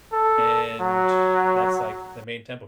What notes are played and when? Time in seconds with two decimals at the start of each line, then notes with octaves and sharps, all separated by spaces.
0.13 A4
0.81 F#3